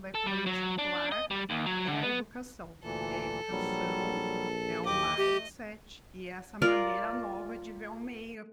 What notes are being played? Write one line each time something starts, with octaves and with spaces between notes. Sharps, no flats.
A4
G3
F#3
D4
D#5
G3
D#2
F#3
D3
B3
D2 A#2 E3 A4
A#1 F#3 G3
D#2 G4 D#5 D6
A3 G4
F4 A#4 D5